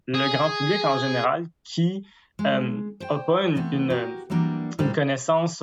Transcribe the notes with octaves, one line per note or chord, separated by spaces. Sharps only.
G#4
G#3
C5 G5
E3 A3 B3 C4
F#4 G4 A#4
E3 F#3 G3 A#3 D4
A2 G3 A#3 D4 B4 C5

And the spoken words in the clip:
le grand public en général qui euh, pas une, une, connaissance,